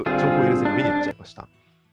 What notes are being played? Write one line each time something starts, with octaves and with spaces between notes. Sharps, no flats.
D3 G3 C4 F4 G#4
D4
D4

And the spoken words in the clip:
情報入れずに見に行っちゃいました。